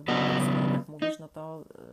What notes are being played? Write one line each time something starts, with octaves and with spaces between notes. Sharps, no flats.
C#3 F#3 B3 F#4
D#4